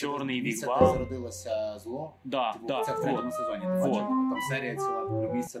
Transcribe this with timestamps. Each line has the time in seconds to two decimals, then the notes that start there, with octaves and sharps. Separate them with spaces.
0.81 C5
2.75 A4
2.99 E3
3.14 D#5
3.32 D#5
3.59 F#3
3.88 G#3
4.08 C4
4.35 B5
4.48 C#3
4.77 G4
5.09 A2
5.26 E3